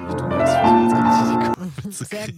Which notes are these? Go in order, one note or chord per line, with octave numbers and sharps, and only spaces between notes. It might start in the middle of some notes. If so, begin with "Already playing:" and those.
Already playing: F2
F1
D5
F1 E5
F5
G5
A#2 A5
A#1
A5
A#1